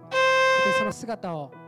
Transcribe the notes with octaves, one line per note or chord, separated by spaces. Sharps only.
C5